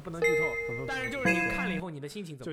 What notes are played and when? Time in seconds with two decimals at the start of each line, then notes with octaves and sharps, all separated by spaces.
0.22 A#4 C7
1.04 C#7
1.25 F#3 G#6 C7 D#7 E7